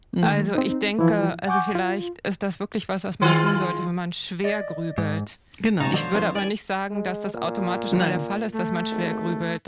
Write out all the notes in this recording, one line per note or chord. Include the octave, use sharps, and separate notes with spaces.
A3
C4 D#4
E3 F3 E4 F4
F#5 G#5 C#6 D6 G6
F4
D#3 G#3 F4
D5 D#5
G#2
B1 G#2 D#4 C#5 A5 A#5
D3 F3 C5
C#4 E4 B4
D#3 D5 G#5
G#3
A#2
A3
G#1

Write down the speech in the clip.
Mhm. Also ich denke, also vielleicht ist das wirklich was, was man tun sollte, wenn man schwer grübelt. Genau. Ich würde aber nicht sagen, dass das automatisch immer der Fall ist, dass man schwer grübelt.